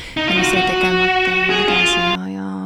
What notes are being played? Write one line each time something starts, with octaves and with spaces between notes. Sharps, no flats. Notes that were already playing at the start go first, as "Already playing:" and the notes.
D#4
F4
F#4
F#4
G#4
F4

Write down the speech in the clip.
ja mis jäi tegemata ja nii edasi ja, ja